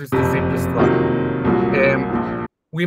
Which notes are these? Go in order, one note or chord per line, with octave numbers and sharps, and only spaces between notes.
F#1 F2 C3
C3 D#3 F#3 A#3 F4
C2 A#2 F#3 A#3 F4
A#1 A#2 F3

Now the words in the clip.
it's the simplest one. Um, we